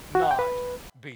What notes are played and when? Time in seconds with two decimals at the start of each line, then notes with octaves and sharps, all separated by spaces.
0.15 F#4
0.23 F#5
0.31 G5
0.39 B4